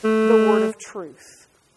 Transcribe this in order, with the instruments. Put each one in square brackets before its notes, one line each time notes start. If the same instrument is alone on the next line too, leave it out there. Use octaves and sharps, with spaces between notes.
[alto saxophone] A3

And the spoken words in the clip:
the word of truth.